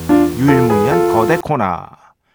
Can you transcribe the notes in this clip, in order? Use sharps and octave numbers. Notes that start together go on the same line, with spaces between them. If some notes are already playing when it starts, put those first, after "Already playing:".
Already playing: E2
D4 F4
F4 A4
G#4 B4
F4 A4